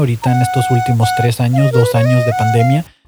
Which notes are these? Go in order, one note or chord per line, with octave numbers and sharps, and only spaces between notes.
A#5
F#5
F#5
F5
D#5
A#4
B4
C#5
D#5
F#5
F5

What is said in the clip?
Ahorita en estos últimos tres años, dos años de pandemia,